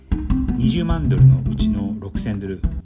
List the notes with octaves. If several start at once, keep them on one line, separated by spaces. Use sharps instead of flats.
D#4
C4
B3
A3
F#3
E3
C3
C3
F#3
A3
A3
G3
E3